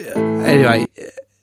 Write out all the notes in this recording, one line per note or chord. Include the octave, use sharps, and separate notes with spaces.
A2 E3 A3
A2 E3 B3